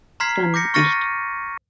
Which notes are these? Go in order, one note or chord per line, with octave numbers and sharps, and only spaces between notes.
A#5 C6 F6 G#6 B6 C7
D6 G6 A#6 C#7
C#6 F6 A6 A#6 C#7 D#7